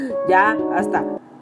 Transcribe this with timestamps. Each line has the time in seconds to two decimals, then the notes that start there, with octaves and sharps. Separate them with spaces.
0.10 C#5
0.29 D4
0.46 D#4
0.59 F#4
0.79 G#3
0.97 D4